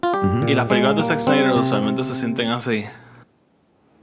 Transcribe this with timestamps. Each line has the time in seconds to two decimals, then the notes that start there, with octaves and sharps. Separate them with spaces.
0.03 F4
0.14 G3 G4
0.42 A#2
0.70 A#2 G#3
0.99 G3 A#3
1.27 G3 C4
1.56 C3
1.84 C3
2.13 C3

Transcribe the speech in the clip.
Y las películas de Zack Snyder usualmente se sienten así.